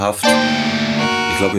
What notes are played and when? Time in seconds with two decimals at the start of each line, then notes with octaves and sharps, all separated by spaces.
0.23 D2 A#3 D#4 C5 D5 G5 A5
0.96 F#4 A#4